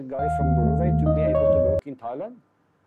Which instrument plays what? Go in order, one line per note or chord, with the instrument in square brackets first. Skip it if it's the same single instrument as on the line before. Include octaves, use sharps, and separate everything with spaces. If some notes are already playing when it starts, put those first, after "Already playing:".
[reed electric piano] D#2 F5
D#2
A3
D#2
D#4 D#5
D#4
C#5
F2